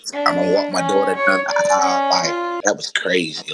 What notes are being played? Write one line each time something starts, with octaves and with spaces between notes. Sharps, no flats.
D4
C#4
C#5
D5
C#4
F4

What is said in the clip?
I'm gonna walk my daughter down the aisle. Like that was crazy.